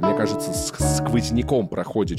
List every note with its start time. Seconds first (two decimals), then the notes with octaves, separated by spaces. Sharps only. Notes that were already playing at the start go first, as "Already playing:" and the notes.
0.03 D3 E4 A4 E5
0.80 D2 D#4 C#5 F#5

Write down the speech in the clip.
мне кажется, сквозняком проходит